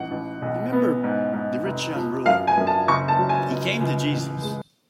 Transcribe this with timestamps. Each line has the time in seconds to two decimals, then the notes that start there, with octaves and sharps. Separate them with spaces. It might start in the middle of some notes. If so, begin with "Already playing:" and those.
Already playing: A1 G#2 F#5
0.11 A1
0.42 B1
0.72 B3
1.04 G#2
1.33 G#2
1.65 F1
1.95 F3
2.26 F#2 F5
2.47 G#5
2.57 F#2
2.67 A5
2.88 F#1 C#6
3.08 A5
3.18 F#3
3.29 G#5
3.50 C#2
3.80 C#2
4.12 A1
4.42 G#3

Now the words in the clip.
You remember the rich young ruler? He came to Jesus.